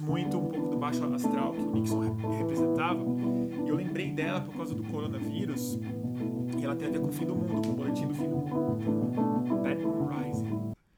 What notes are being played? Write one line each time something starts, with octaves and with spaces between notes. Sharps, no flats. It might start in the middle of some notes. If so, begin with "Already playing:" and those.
D3
G3 B3
E3
B3 D4
B2
B3 E4
B2
A3 D4
E3
A3 D4
A2
A3 E4
A2
A3 E4
E3
B3 E4
B2
G3 B3 E4
B2
G3 B3 E4
E3
B3 D4
D3
G3 E4
D3
G3 D4
D3
B3 D4
A2
G3 B3
A2
A3 D4
B2
B3 D4
A2
E3 B3
B2
A3 E4
B2
B3 E4
E3
G3 B3 E4
D3
B3 E4
A2
A3 E4
B2
G3 D4
D3
B3 E4
D3
B3 E4
A2
E3 A3 D4
B2
A3 D4
B2
G3 B3 E4
E3
A3 E4
D3
B3 D4
A2
G3 E4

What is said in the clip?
muito um pouco do baixo astral que o Nixon re representava. E eu lembrei dela por causa do coronavírus, E ela tem a ver com o fim do mundo, com o boletim do fim do mundo. Então, Bad Moon Rising.